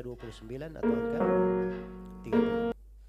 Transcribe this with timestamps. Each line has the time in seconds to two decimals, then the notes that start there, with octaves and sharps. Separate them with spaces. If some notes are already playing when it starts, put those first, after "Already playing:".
0.83 A#3
1.20 F#3
2.33 A#3